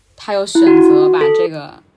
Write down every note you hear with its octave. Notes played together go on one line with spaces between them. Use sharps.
E4
F#4
F#4
A4